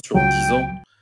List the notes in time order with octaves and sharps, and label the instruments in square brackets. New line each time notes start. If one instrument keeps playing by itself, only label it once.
[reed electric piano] C#2 F#3 [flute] G5